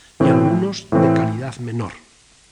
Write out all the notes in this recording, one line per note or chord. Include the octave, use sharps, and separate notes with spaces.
A2 E3 A3 C4
A2 E3 A3 C4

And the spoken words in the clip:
y algunos de calidad menor.